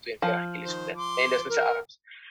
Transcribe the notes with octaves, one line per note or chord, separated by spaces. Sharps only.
F3
D#3 C5
C6 D6
A#4